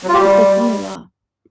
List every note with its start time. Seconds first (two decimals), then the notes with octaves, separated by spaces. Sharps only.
0.03 F#3
0.09 F4
0.14 G4
0.19 G3